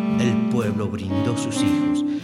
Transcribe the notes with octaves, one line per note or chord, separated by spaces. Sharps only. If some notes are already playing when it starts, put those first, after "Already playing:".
Already playing: G3 A3
C#4 D#4
C4 D4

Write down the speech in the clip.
el pueblo brindó sus hijos,